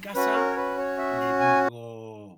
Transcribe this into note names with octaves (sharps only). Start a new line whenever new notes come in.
C#4 F#4 B4
A#4
C#5
B4
C#5
E5
G#5